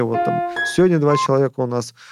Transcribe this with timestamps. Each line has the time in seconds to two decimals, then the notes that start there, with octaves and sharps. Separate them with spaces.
0.14 F4
0.56 G#6
1.10 C6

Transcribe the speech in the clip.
Вот там сегодня два человека у нас